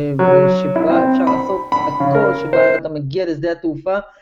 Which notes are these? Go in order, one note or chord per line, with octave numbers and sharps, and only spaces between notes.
F#3
E4
C4
B5
B5
C#3
A#4
C5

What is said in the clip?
ושבה אפשר לעשות הכל, שבה אתה מגיע לשדה התעופה